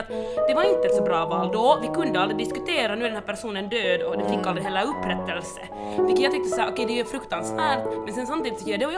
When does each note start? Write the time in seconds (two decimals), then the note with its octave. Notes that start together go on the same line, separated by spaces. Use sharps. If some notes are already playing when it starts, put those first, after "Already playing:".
0.10 A3 B4
0.37 D#5
0.64 B4
0.90 G#3 B4
1.17 A5
1.30 F#3
1.44 B4
1.70 D#3 C#5
1.98 F#4
2.25 F#4
2.51 C#5
2.78 E5
3.04 E5
3.31 E5
3.58 G#5
3.84 B4
4.12 G#2 E5
4.38 C#6
4.65 G#5
4.91 F#2 B5
5.19 C#5
5.45 C#5
5.72 G#2 G#5
5.98 F#4
6.26 B5
6.52 E5
6.79 A4
7.06 B5
7.32 A2 E5
7.59 B5
7.85 A4
8.13 A5
8.40 A4
8.66 D#4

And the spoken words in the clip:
att det var inte ett så bra val då, vi kunde aldrig diskutera, nu är den här personen död och den fick Mm. aldrig heller upprättelse. Vilket jag tyckte såhär, okej det är fruktansvärt, men sen samtidigt så ger det ju